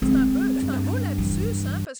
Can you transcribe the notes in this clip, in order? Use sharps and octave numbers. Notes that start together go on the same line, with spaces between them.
G#3 C4
G2
E3